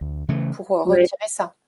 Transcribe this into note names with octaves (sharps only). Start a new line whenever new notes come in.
D2
C#3 E3 A3